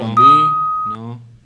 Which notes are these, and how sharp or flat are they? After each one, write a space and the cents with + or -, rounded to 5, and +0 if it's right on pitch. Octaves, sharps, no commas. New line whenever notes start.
D#6 +15